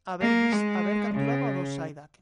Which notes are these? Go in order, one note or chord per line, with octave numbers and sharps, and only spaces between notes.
A#3
G#3
C#3